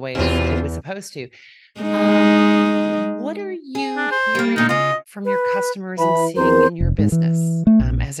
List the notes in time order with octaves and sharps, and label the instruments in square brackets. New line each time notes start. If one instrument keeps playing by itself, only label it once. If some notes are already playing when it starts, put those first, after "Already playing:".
[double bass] E2 [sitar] B2 F4
[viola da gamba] G#3 D#4
[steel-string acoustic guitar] G#4
[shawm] D4
C5
[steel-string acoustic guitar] G3 A#3
[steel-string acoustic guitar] A#2 D3 [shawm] D#4
[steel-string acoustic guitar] C#3 F4 [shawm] D#5
[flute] B4
[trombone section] E3 [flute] B5
[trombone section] E2 C4 A#4 [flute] C5
[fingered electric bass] F1
G#2
E3
A3
A#1